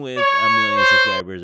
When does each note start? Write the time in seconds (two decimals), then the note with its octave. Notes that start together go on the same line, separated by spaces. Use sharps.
0.18 C#5
0.77 C5